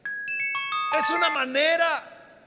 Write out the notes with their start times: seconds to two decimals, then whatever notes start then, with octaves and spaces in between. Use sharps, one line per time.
0.05 G#6
0.28 E7
0.40 C#7
0.55 C#6
0.72 D#6
0.92 A5
1.03 A6
1.16 C7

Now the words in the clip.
es una manera,